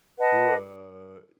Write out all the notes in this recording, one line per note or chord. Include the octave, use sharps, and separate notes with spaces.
B4 D#5 F#5 A5